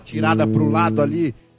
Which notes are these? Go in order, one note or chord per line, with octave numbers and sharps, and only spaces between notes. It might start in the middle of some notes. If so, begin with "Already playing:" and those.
A2